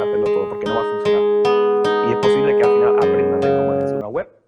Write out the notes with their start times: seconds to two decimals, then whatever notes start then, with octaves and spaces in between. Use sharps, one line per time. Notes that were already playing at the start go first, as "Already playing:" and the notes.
Already playing: G#3
0.26 G#3
0.66 D#4
1.05 G#3
1.45 B3
1.84 D#4
2.23 G#3
2.63 B3
3.02 F#2
3.42 C#3